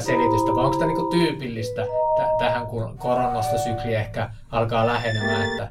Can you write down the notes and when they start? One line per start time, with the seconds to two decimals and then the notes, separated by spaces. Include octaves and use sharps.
0.04 D#4 E4 G4 C5 A#5 B5
1.57 B4
1.87 D#5 A#5
2.98 F#5
3.43 D5
4.79 A6
5.21 A3 A#3 G4